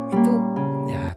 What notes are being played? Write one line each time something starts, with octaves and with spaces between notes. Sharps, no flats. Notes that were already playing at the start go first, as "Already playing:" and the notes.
Already playing: A#2 C#4
G3 A#3
C#3